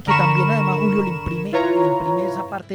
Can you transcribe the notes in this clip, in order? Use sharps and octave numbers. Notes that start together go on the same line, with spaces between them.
D3 A#4 A#5 B5 C#6 E7
E4 F4 B4 C#5 A#5